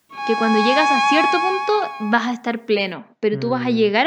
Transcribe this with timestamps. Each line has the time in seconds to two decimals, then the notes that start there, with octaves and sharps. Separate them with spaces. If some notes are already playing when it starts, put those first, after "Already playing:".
0.16 G#5 C#6